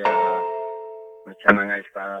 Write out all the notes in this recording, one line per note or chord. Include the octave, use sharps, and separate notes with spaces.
A4 C5 E5 A#5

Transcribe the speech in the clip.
a... me chaman a esta